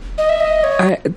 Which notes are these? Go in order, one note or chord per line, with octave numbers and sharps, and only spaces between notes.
D#5
E5
D#5
C#5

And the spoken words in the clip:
I,